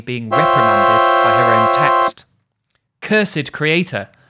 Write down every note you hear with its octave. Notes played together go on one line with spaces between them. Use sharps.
F4 C5 C#5 E5 G5 C6